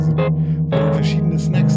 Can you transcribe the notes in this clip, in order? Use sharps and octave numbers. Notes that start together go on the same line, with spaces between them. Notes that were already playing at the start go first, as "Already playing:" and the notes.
Already playing: E2 D#3
G#4 C5
E2 D#3 G#3 A4 C#5
C3 D#3 G#3